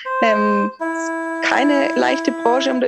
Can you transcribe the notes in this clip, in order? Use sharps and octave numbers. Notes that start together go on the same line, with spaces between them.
C5
E4